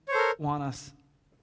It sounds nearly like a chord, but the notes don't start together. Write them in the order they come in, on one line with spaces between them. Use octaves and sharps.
C#5 C5 A4 A#4